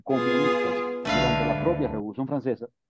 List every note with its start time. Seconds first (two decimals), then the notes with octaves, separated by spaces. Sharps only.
0.12 B3 F4 G#4
1.05 B1 D3 G#3 A3 B4 F5
1.58 D2